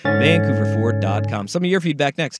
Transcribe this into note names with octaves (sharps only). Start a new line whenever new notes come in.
G#2 D3 C#4 A6